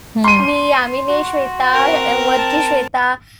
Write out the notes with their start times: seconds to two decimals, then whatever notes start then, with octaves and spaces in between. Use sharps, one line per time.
0.24 C6 D#7
1.10 F#4
1.73 C4 A#4
2.38 A5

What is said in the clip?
मी यामिनी श्वेता वरची श्वेता